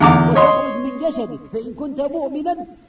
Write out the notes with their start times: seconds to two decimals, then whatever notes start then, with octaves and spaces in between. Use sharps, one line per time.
0.01 E2 D3 A#5 D6
0.35 C#5 D#5 C6